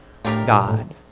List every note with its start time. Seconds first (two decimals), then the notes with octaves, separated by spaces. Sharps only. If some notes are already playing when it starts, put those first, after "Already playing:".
0.25 A2 A3 D4 G4 A#4
0.50 A#2
0.68 A2